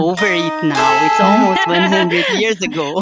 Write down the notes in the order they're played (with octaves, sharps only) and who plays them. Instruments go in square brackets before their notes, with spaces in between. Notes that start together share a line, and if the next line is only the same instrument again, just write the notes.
[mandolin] D#4 D#5
[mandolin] G#4 A4 E5 [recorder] G#5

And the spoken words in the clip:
over it now. It's almost 100 years ago.